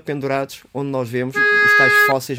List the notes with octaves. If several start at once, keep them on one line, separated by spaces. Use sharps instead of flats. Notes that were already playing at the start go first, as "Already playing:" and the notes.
G#4